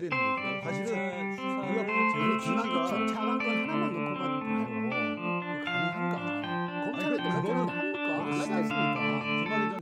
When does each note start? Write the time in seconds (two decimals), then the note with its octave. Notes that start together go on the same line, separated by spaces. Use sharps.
0.12 C4 C5
0.37 G3 D5
0.63 G3
0.88 G3
1.13 G3
1.38 C4
1.63 G3
1.88 A3 C5
2.14 A3
2.39 C4
2.64 C4
2.89 A3
3.15 C4
3.40 A3 D5
3.65 D3
3.91 D3
4.16 C4
4.41 A3
4.66 A3
4.92 D4 D5
5.17 F3
5.42 D4
5.67 F3 F5
5.93 F3
6.18 D4
6.43 F3 G5
6.68 D4
6.94 D4
7.19 F3 G5
7.44 F3
7.69 D4
7.95 D4
8.20 D3
8.45 A3
8.70 D3 F5
8.96 A3 D5
9.21 D3 D5
9.46 A3 A4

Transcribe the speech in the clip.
되는 거죠. 그러니까 사실은 수사를 우리가 제도 아니 김학의 전 차관 건 하나만 놓고 봐도 봐요. 그 가능한가? 검찰한테 그- 그거는- 합니까? 안 하지 않습니까? 김학의 전